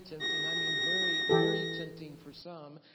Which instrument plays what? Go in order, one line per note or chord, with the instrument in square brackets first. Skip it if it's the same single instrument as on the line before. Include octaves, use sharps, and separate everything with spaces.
[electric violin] A#6
[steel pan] E3 G4 A4